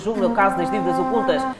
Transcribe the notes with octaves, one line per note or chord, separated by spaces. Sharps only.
C4
A#3
C4